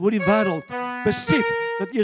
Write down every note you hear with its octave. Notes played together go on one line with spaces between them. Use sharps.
C#5
B3
A#4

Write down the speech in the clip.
oor die wêreld, besef dat jy